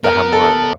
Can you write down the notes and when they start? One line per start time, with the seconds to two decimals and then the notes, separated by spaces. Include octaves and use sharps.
0.04 B3 A#4
0.32 A4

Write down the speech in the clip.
tähän maailmaan,